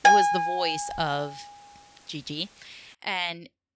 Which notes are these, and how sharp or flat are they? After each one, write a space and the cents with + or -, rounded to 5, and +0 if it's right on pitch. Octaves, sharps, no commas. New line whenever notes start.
G#5 -25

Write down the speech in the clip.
was the voice of Gigi, and